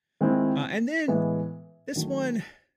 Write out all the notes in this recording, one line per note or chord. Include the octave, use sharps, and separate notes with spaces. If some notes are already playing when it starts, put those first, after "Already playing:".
D#3 G#3 C4 E4
A2 E3 G#3 B3
D#3 F#3 A3